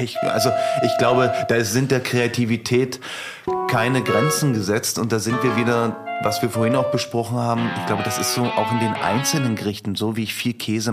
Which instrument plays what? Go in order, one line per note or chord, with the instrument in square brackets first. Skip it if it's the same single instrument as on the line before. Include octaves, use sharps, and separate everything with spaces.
[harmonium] E5 F5
[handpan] F#4 [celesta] B5
[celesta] A#4 E6 F7 [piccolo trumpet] C#5
[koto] A3 D5
C#4 E4 C5
[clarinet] F5
D5
[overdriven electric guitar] F2
F#4 D#5
A3
C#3 A4
C#4